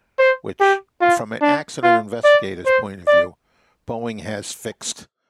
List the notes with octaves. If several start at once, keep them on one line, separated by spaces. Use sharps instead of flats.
C5
G4
F4
D4
F4
D5
C5
D5